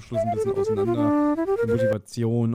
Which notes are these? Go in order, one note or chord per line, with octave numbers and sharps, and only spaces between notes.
E5
F5
A4
G4
G4
A4
G4
F4
D4
E4
G4
A#4
A#4
C5